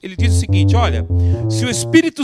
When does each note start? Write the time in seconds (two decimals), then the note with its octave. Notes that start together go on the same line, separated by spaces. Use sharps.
0.18 F2
0.48 G2
0.72 F2
0.80 E2
1.09 F2
1.33 A#2
1.41 A2
1.71 A#2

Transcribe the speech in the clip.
Ele diz o seguinte: olha, se o Espírito